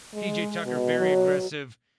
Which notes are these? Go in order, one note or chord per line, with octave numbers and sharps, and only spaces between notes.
G#3
B2
F#3